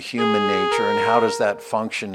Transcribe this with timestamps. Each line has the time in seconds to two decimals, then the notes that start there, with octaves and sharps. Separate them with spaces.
0.18 G#4
0.72 A#4